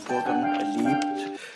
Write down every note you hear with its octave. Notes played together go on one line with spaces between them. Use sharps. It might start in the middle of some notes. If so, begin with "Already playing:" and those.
Already playing: D#4
B4 G5 A5
D4 F#5 G#5
D4 F5 G5
D4
D4
F5 G5
D4
G4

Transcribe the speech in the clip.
Vorgang erlebt.